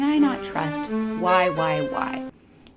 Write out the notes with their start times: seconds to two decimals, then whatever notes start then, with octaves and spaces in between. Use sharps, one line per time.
0.16 G3
0.55 D4
0.87 A3
1.26 C#5
1.56 C5
1.91 C4